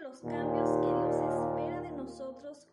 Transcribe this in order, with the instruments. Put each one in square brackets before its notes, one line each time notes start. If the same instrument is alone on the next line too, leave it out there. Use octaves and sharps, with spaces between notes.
[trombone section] D#2 A#2